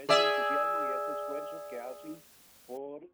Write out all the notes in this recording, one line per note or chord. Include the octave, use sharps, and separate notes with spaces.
G#4 D5 E5